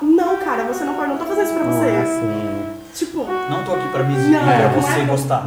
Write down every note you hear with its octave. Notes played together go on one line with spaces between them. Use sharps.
G4
F#4
E4
F#4
F#4
G4
F#4
F#4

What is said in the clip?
Não, cara, você não pode, não tô fazendo isso pra Não você. é assim. Tipo, Não tô aqui pra me exibir, não, pra não, você é, gostar.